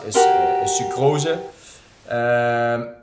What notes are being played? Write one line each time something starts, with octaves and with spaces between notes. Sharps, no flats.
F#4 G4 A#4 C6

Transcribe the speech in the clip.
is, uh, is sucrose. Uh,